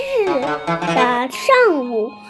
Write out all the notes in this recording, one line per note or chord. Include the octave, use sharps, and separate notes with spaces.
C#3
C#3
D3
E3
F3
E3
A3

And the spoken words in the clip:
日的上午，